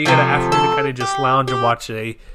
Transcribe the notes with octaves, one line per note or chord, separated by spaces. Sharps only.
C3 F3 A3
A4
G4
G4